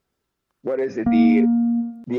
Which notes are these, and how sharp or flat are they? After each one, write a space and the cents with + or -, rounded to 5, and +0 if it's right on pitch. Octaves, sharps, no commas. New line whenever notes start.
A#3 +15